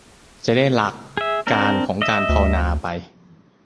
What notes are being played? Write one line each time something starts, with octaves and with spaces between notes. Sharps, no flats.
G#4 E5
C4 D4 A#4
D#5 E5
D2